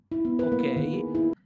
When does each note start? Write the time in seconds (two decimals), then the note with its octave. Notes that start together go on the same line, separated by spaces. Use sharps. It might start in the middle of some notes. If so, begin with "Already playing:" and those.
0.12 E4
0.25 B3
0.39 B4
0.52 A#3
0.76 D#3
0.93 G#4
1.15 E4